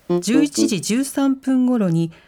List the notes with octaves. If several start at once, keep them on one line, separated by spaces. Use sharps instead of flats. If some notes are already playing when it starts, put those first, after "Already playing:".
F3
D#3
A2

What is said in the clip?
11時13分ごろに